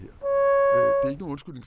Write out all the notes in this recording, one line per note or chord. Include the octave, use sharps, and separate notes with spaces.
C#5